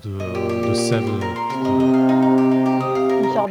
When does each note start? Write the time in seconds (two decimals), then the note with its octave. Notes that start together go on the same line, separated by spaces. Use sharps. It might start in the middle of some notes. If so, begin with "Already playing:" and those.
0.20 A#2 D#5
0.35 G4
0.49 G4
0.63 G4
0.78 G4
0.92 G4
1.07 C6
1.21 A#4
1.36 C6
1.50 C3 A#4
1.65 D#5
1.80 D#5
1.94 F5
2.09 D#4
2.22 D#4
2.38 G4
2.51 D#4
2.66 G4
2.80 C3 D#6
2.95 F5
3.09 A#4
3.23 A#4